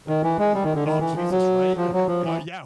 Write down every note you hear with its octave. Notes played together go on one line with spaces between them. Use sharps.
D#3
E3
G#3
G3
D#3
D3
D#3
E3
F3
F#3
F3
F#3
F3
E3